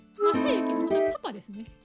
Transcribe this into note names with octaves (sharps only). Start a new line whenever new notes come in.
G#4 E6
A3 C4 D#4 E4
D#4 G4 E5